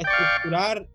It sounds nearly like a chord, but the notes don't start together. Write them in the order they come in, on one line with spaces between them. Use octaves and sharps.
G5 D5 C#6 F5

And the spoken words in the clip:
estructurar